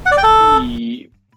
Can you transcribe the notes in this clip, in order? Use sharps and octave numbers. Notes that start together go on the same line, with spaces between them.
F#5
D5
G5
A4